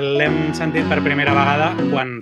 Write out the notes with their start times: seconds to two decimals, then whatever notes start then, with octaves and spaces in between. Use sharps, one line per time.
0.15 E4
0.26 E2 E3 F#4
0.77 F#2 F#3 C#4
1.27 A2
1.32 F#3
1.78 C#3 F#3 B3